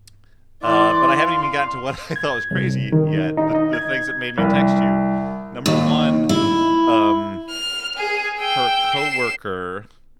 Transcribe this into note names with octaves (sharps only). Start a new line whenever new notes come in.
E3 D5 C6
F5
G#6
C2
D#3
D#4
D#5
G#6
C2
D#2
E4
F6
G#4
G5 E6
C7 E7